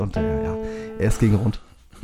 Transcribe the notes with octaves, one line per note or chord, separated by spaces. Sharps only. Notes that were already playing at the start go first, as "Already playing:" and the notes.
A3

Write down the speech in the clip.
Und äh, ja, es ging rund.